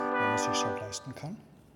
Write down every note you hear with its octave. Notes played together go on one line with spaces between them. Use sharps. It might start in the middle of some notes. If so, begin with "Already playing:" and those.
Already playing: B3 D4 G4
B4